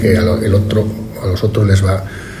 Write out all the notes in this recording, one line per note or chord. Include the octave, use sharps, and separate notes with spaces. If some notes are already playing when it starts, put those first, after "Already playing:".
A2